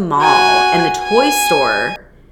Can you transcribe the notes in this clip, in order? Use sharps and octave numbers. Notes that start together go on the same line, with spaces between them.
F#4 G#5
G#5